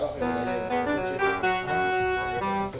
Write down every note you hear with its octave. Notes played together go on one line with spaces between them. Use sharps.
E2 B3
B2 F#3
E2 B3
D4
B2 F#3
F#4
F#2 G4
F#3 F#4
F#2 F#4
F#3
B2
G3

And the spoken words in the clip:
lo que de gallego, no te chisme hoy. Ah, Porque te junto